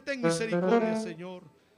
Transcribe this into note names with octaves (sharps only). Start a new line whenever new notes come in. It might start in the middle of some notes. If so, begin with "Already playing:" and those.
E3
F3
F#3
A#3
A3